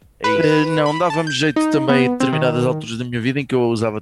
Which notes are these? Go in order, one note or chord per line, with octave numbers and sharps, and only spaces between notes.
B4
B5
A5
G6
D#4
B3
C4
D#3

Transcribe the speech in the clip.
É. Eh, não, dava-me jeito também a determinadas alturas da minha vida em que eu usava